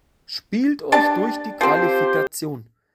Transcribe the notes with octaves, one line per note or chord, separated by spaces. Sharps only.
D4 G4 A5
F3 C4 G4 C5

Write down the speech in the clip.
Spielt euch durch die Qualifikation.